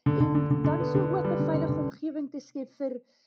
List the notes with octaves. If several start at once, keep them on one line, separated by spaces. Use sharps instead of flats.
D3
D3
D3
D3
D3
B3
D3
B3
G3
D3
D3
D3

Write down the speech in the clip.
en dan so ook 'n veilige omgewing te skep vir